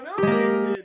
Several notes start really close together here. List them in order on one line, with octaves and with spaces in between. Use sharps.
G4 G#3 A#3 A#4